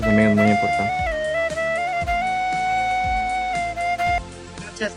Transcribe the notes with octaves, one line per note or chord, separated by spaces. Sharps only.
E5
E5
F5
F#5
E5
D#5
E5
D#5
E5
F5
F#5
F5
F5
F#5
F5
F5
F5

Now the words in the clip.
también es muy importante. Muchas